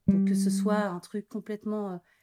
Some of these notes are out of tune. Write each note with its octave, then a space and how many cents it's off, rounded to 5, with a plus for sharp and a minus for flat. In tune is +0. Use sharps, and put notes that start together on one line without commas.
G3 -15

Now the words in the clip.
Donc que ce soit un truc complètement euh,